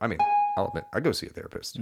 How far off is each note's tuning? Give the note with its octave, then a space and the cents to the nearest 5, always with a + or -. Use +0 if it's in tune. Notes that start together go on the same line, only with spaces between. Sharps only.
G#5 -15